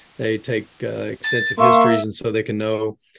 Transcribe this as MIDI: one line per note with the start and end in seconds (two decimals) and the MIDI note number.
1.23 1.51 93
1.58 1.95 58
1.58 2.01 76
1.58 1.84 77
1.58 1.84 84
1.58 1.84 85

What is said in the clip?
they take uh, extensive histories and so they can know